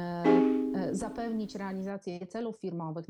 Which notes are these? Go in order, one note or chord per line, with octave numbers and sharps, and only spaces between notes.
C4 D#4 G4 G#4 D#5 G#5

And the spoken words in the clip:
zapewnić realizację celów firmowych.